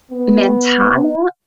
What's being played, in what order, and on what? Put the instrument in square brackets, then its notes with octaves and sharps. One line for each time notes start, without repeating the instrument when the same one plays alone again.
[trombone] B3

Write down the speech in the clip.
mentale